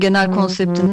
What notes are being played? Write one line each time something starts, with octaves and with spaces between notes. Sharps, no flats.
F#3
F3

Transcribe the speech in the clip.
genel konseptinin